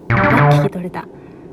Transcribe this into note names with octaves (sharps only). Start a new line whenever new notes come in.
A#2
G3
D4
C3
D3